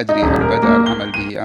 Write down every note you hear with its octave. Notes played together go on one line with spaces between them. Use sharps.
D#4
D#1
A#4
A#3
G7
D#7